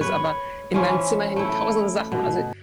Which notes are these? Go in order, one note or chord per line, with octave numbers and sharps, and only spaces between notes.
B4 C#5
E3 F3 C#4
A3 E4
B2